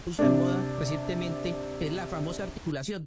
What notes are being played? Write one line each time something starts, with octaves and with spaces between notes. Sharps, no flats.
C3 D4